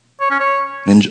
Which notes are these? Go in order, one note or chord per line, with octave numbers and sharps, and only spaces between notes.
C#5
C#4
C#5